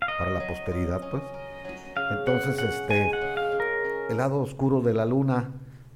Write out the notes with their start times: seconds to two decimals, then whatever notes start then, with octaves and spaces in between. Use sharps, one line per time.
0.02 F5
0.08 A#4 D#5
0.40 F#3
0.72 F4
1.02 C#4
1.34 A#4
1.65 F#3
1.96 C#3 F5
2.27 C#3 F#5
2.58 C#4 F#5
2.89 G#3 G#5
3.13 F#5
3.21 C#3
3.37 F5
3.52 C#3
3.60 A#4
3.84 C#4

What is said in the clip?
para la posteridad, pues. Entonces, este, El lado oscuro de la luna.